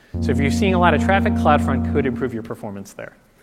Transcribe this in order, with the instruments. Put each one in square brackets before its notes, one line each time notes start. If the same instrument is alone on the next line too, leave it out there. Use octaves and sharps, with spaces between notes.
[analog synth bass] F2 [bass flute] A#3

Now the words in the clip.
So if you're seeing a lot of traffic, CloudFront could improve your performance there.